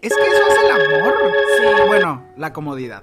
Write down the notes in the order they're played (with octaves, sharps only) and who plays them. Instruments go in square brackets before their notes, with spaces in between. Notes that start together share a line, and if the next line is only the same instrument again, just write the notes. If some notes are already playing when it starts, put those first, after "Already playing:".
[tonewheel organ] G#4 C#5 A5 G#6